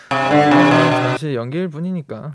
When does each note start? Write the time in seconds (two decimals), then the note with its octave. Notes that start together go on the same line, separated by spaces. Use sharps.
0.11 C3
0.31 D3
0.51 C3
0.71 B2
0.91 B2